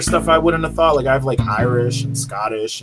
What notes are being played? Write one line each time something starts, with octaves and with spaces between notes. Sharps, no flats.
A1 A3
A2
A#2 C#3 E3 G#3